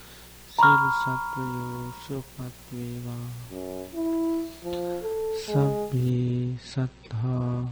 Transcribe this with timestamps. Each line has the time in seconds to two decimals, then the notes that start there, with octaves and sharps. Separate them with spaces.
0.59 A#5 B5 C#6 F6
3.49 F#2
3.94 E4
4.64 F3
5.02 A4
5.48 G#3